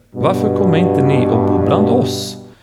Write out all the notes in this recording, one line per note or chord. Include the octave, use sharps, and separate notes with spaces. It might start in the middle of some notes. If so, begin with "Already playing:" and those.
G2 B2